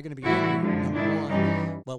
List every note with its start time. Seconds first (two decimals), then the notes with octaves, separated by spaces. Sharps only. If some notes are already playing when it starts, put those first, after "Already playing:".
0.24 A2 E3 G3 E4 F#4
0.59 F#2 D3 F3 G#3
0.94 G#2 D#3 G#3 D4 E4
1.28 G2 E3 G3 C#4 D#4